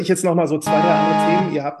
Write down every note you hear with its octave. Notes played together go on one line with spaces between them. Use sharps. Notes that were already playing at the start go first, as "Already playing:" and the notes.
D#3 G#3